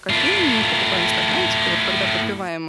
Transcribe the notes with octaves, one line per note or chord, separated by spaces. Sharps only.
A2 F4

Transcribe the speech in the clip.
кофейню, покупаем стаканчик, и вот когда попиваем